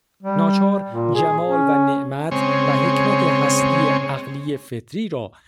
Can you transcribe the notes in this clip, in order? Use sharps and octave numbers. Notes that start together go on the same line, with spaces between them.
G3
A#2
G#4
C#4
C#3 G#3 C4 C#5